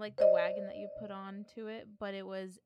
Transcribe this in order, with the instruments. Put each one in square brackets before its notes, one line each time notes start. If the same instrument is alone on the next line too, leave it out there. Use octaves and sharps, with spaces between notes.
[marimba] C5 D5 D#5